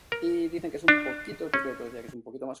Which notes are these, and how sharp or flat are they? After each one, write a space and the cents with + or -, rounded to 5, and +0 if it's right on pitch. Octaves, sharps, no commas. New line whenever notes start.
A#4 +10
D4 +20
C#4 -15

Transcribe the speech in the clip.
Y dicen que es un poquito, el propio autor decía que es un poquito más